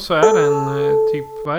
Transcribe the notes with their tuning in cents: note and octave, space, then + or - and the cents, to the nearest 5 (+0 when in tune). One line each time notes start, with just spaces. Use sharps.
A4 -10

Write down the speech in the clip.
så är den eh, typ, vad